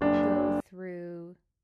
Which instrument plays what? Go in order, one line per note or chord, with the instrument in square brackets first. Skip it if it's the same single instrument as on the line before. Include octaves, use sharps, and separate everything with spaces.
[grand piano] F#1 D4